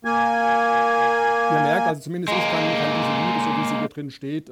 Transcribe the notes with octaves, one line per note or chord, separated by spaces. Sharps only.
A#3 G#5
G#3 A#3